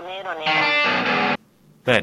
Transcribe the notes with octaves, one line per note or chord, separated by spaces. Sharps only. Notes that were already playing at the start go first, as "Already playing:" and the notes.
D#3
D4
B1 F#2
E2 G#2